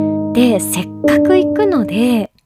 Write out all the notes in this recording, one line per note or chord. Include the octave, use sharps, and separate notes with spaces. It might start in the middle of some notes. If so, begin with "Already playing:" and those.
Already playing: G#2 D#3 D#4
D4